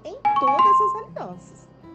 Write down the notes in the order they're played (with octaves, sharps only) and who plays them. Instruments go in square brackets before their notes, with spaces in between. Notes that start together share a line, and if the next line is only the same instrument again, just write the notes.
[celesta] G#5
C#6
G#5
C6